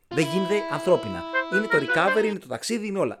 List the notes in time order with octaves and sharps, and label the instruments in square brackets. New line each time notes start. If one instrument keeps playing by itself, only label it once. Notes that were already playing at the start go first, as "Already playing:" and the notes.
[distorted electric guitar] F4
E4
[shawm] C5
B4
A#4
[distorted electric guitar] E4
[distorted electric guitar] F4 [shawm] B4
[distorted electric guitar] C#4
[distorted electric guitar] D4 [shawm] C5
[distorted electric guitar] D#4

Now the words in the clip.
Δεν γίνεται ανθρώπινα. Είναι το recovery, είναι το ταξίδι, είναι όλα.